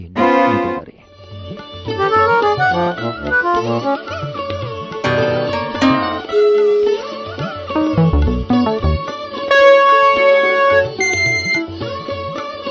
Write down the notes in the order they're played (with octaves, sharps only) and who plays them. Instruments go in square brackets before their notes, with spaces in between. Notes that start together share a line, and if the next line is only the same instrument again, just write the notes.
[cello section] B3 C#4 F4 C5
[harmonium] G4
A4
A#4
G#4
F#5
F3
A#2
D2
B4
F4
A#2
C#4
[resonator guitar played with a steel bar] B2 D#3 G3
A#3
A#3 C4 D#4
[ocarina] G#4
[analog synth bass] D#4
E3
D2
B1
B3
A3
D#2
[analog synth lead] C#5
C7